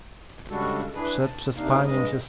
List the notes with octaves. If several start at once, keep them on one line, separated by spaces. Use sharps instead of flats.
C#3 G3 G#3 D4 F#4 A4
E3 D4 G#4 B4
A5
C3 A#3 D4 D#4 F5
G2 G#3 D#5